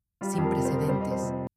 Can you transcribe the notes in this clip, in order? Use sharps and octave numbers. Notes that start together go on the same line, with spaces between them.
G3 F4
G4
F2
A#4
C3 A#4
C5
F2 A#4
G3 C5
D#5
F2
C5
C3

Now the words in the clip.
sin precedentes,